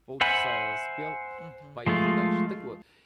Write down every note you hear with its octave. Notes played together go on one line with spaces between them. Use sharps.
C5 E5 F#5 G#5 B5
F3 G#3 A3 F4